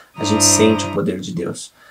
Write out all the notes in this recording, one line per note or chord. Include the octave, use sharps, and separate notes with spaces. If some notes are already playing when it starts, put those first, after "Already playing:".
G2 D4 E4 C5 A#5 D#6